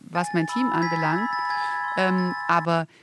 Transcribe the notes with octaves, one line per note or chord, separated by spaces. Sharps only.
G#5 A6
B5 E6
G#5 G#6 B6
A6
B5 E6
A6
G#5 G#6
C6 E6
G#5 A6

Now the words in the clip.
was mein Team anbelangt. Ähm, aber